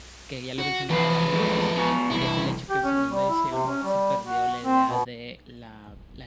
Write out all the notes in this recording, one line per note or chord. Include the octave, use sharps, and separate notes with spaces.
F#4
E3 F3 B4 F5
E2 G#3 A3
B3 F#4 G#5
C3 E3 G3 E4
G4
C#4
G3
E4
C3
C#4
G3
F#4
C4
B2